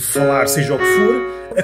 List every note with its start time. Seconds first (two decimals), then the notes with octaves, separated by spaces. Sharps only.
0.15 C#3
0.79 F#4